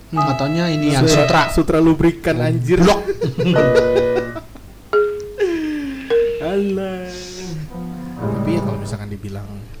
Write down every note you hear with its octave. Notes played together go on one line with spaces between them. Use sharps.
E5 G#5 D#6
D#5 E5
A#2 B4 D#5 F#6
G#4
A#4
F3 B3
A2 C#3 E3 G3 G#3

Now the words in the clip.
Ataunya ini yang sutra. Sutra lubrikan anjir. Blok. Alah. Tapi ya kalau misalkan dibilang